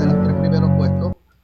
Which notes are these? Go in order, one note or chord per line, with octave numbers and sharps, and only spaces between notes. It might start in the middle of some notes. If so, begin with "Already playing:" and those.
Already playing: F#1 F#2 D3
F#1 F#2 C#3